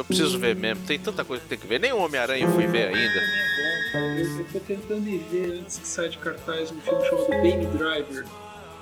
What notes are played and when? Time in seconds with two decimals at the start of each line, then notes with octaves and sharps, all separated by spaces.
0.10 F#3
2.41 E3 F3 G#3
2.94 G6 G#6 A#6 D7
3.94 D3
6.87 C5 C#5
7.31 F2 G#3 G#4